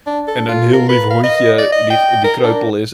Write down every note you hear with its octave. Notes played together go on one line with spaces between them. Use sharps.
D4
A4
F4
A#4
B4
F5
D#5
D5
D#5
G5
A#4
D4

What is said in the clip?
en een heel lief hondje die, die kreupel is...